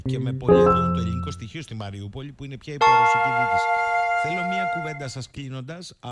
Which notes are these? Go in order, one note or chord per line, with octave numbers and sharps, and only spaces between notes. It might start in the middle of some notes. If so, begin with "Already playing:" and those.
C3
F2 C4 G#4
E6
A#4 F5 A5 C#6